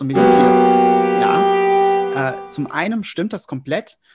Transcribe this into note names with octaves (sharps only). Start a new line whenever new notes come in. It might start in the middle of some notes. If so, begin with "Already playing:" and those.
F#3 A#3 B3 G4